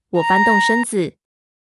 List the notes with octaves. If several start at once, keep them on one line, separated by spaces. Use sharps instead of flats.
A#5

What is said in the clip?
我翻动身子，